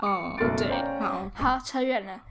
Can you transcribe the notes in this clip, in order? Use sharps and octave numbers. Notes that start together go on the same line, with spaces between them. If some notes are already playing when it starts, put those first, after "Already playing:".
C#7
F#1 B1 A3 C6 A6 D7
C#4 C5 D5 F5 G5 A#5